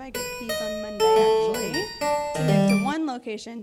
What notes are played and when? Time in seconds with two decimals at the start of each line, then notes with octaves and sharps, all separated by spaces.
0.15 B4
0.49 D#5
1.00 A4
1.16 A3
1.54 B4
1.74 A#5
2.01 D4
2.35 D#3
2.48 G3
2.70 D6